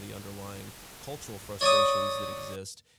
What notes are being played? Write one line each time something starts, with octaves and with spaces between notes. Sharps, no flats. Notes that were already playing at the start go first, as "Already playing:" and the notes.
C#5 D5 C#6 D#6